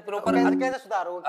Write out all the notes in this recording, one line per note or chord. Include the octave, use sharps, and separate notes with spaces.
F#3 C#4 F#4